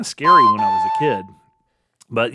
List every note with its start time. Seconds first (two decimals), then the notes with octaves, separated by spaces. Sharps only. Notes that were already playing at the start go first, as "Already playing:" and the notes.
0.25 C6
0.59 A5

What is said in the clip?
of scary when I was a kid, but